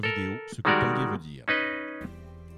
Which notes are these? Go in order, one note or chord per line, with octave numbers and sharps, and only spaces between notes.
A4 A#4
D#3 G3 G#3 F#4 A#4 D5
C#4 D#4 B4 D#5